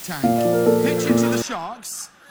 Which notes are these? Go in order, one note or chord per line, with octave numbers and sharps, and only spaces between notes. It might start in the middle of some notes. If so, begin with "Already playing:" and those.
A#2 F5
D5
F3
A#4
A#2 A4
F3
A#2